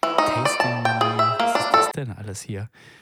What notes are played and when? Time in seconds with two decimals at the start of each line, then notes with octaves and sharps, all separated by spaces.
0.03 E3
0.18 D#4
0.45 D5
0.60 A5
0.85 G5
1.01 G#4
1.19 E5
1.40 A#3
1.55 D4
1.74 A4